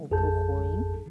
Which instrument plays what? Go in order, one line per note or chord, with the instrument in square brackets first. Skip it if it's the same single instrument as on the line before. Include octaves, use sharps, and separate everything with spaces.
[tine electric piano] A1 F2 G#4 A4 A5 G6